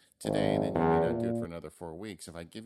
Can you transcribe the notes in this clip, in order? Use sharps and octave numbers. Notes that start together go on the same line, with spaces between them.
G#1
E2
A#2